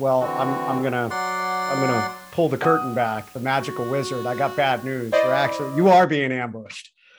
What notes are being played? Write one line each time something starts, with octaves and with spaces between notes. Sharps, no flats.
D3 E3 C4 F#4
F#3 D5 F#5 C6
F#5 D#6
F#4
E4 C5 D5 D#5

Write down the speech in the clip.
Well, I'm I'm gonna I'm gonna pull the curtain back. The magical wizard. I got bad news. You're actually you are being ambushed.